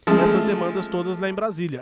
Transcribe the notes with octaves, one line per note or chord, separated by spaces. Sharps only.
F3 G#3 A3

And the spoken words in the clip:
essas demandas todas lá em Brasília.